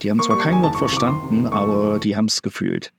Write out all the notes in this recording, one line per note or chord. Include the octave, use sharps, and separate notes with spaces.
A#3 C#6
C#6
G3
C#6
D#2 G#5
F#1 A5
C#6
C3
C#6
F#1 D6
D#3 C6
C3
F#1
A3 C#6
F3